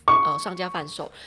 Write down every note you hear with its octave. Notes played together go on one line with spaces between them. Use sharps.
C#6